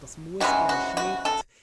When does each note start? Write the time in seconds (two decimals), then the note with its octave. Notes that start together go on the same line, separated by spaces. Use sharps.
0.40 C3 E3 G#3 C#4 F#4
0.69 F#4
0.97 F#4
1.25 A4